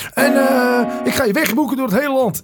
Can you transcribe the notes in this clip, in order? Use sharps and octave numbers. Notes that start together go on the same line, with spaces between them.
A#3 B3 C#4 F#4 D#5 F5